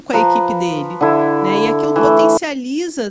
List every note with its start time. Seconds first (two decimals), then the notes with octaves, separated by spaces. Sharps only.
0.13 F3 B4 A#5
1.01 D3 E4
1.96 E3 A3